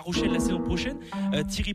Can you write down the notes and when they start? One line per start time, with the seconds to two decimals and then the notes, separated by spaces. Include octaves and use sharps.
0.14 E2 E3 A3 A#3
0.31 A3
0.47 F3
1.12 G3